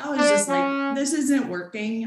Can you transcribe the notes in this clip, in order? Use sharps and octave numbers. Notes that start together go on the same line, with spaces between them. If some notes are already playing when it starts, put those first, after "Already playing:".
D4
C#4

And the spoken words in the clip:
I was just like, this isn't working.